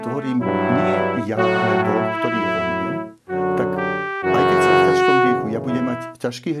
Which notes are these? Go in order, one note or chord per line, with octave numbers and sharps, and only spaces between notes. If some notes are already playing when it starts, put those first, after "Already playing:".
Already playing: A3
G2 F#3 E4
A2 F#3 F#4
E4
A2 F#3
F#2 D3 F#3 F#4
G4
F#2 C#3 E3 F#4
F#2 C#3 E3
E4